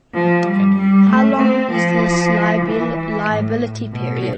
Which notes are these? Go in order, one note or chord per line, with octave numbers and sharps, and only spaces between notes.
F3
G3
G3
A3
C4
F3
E3
E3
A2
B2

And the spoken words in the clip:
any How um, long is this liabil- liability period?